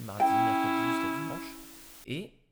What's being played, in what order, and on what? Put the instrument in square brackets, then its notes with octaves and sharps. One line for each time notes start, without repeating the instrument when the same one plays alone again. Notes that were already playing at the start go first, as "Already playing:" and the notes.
[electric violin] C#4 E4 [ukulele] G5